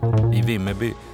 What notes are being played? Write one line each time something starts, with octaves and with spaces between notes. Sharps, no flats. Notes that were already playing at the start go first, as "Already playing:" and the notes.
A#2
A2
A#2